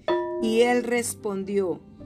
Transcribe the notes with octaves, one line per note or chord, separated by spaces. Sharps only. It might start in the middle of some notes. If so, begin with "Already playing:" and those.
F4 D#5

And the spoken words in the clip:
Y él respondió,